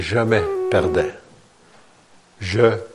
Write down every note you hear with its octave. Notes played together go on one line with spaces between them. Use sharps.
A4
G#4
G4
F#4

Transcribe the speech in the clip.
jamais perdant. Je